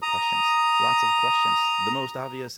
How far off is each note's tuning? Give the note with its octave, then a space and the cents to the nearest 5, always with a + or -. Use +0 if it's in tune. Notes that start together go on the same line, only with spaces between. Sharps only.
A#5 +0 D#6 +0